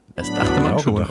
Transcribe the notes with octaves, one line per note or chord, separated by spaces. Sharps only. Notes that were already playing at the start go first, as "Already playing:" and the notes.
A2 F#3 B3 D4 B5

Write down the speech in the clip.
Das dachte man schon, gedacht.